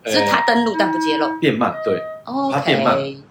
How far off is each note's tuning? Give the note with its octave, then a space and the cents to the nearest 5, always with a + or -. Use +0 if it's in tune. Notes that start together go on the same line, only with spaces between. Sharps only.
A#5 +10
D#4 +45
D#5 +25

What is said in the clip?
呃是他登录但不揭露。变慢，对。哦他变慢